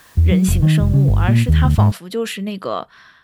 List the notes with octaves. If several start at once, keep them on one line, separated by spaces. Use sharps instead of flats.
E2
F#3
F1
D#3
F1
C#3
G1
A#2
D#2
D2
G#2